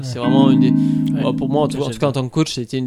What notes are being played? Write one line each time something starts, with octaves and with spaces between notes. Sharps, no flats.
D#3 G#3 A#3 C4 D4